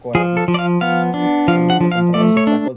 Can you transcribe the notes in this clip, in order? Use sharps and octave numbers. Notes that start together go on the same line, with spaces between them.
F3 G#4
A4
F3
D5
F5
B3 F5
D4
F3 F5
F#5
F3
F5
A3 D5
C#5
D4